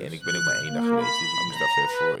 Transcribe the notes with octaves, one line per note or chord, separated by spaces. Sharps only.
F#6
A#3
B5
A#5
B4